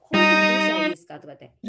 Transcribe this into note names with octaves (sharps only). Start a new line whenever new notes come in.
G3 D#4 A#5 D#6